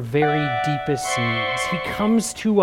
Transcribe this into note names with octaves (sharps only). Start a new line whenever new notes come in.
D5 E5 F#5
C5 D5 E5 C6 C#6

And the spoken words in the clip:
very deepest needs. He comes to